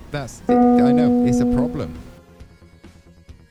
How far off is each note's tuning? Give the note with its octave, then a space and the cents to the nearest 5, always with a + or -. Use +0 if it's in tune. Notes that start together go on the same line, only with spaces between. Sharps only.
B3 -20